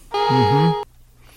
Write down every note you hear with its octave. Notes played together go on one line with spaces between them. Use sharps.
G#4 A#4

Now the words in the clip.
Hmm.